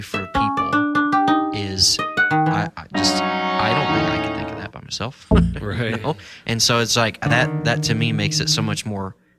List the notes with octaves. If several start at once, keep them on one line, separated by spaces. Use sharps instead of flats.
E5
C#4
D5
D4
D4
G4
D#4
D#5
F#5
D#3
E3
G2 F#3 C#4 D#4 A#6
D#2 A2
A#1 F2 A3
D3 D#3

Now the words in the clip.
for people is I, I just I don't think I could think of that by myself. Right. And so it's like that that to me makes it so much more